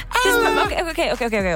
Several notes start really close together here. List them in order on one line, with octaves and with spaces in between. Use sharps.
D4 F#4 G#4